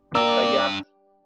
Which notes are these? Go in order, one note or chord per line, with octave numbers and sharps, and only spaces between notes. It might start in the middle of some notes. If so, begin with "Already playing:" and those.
A#3 D4 D5 G5 A#5 E6